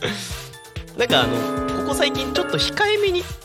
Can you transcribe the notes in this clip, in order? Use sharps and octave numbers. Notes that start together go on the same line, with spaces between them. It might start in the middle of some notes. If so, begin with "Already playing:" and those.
D3 A3 C4 D4 G#4 B4 D5
C#5 F6